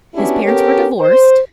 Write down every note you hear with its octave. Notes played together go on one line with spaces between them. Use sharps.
B3 C#4 D4 E4 F#4 G4
B3 C#4 G4 A4 A#4 C#5
C5